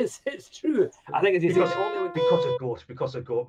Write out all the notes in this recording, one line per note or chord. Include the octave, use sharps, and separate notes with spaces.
F4
B4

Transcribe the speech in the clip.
is it's true. I think as you Because- say, the only one Because of goat, because of goat